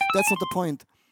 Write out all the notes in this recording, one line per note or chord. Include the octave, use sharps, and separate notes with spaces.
G5
E6
G#5
A5
C6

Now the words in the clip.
That's not the point.